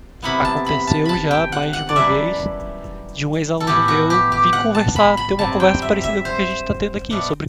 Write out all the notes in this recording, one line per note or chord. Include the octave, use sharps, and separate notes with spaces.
C3 F#3 B3 E4 B5
A5
B5
A5
A5 B5
G5
F#5
F#5
D5
F#2 E3 G3 D4 E5
A4
A2 E3 B3 E4 G4
F#4
G4
G4
F#5
A5
B5
B5
G2 F#3 C4 A5
G5
E5
E5
C5
B2 A3 D4